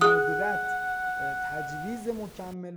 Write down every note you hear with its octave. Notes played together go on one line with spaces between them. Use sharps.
G#4 F#5 D#6